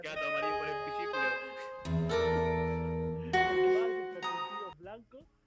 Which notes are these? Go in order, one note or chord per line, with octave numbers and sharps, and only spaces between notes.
D#5
G#4
C5
E2
A4 A#4 D5
F#4 C5
A#5 D#6